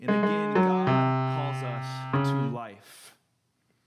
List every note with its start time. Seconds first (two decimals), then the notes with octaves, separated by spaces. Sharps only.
0.08 G#3
0.23 G#3
0.55 F#3
0.87 C3
2.13 C#3